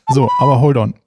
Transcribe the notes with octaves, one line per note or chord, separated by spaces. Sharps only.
A5
G4
A#5
B5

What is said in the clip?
So, aber hold on.